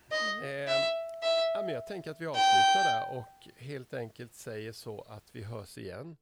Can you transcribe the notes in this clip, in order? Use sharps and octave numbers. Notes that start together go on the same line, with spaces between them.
D#5
E5
E5
G5